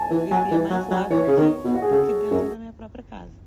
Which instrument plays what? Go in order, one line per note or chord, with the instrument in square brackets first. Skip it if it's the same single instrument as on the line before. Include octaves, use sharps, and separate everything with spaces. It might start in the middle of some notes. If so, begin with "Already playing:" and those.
Already playing: [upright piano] G#5 A5
[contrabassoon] E3
[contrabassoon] F#3 [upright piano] G#5
[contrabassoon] E3
F#3
F#3
[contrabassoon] E3 [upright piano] C#5
[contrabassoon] C#3
D#3
B2
[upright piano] F#4
G#4
[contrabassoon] C#3 [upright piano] A4
[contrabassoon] F#2